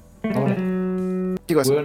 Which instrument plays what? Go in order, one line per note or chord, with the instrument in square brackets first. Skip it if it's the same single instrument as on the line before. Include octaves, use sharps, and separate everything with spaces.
[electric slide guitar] A3
G3
G#3
G3
F#3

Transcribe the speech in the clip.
Ahora. ¿qué cosa?